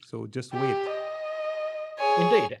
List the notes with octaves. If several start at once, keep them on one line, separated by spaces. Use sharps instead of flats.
G4
D#5
G#4 C#5 G#5